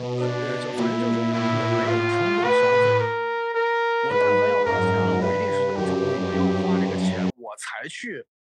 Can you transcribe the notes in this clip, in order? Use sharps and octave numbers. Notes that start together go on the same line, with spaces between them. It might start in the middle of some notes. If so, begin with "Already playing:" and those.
Already playing: B2
B2 D4
A#2 E4
A2 E4
A2 F4
A2 B4
A#4
A#4
G#2 B4
F#2 A#4
G2 B4
F#2 G4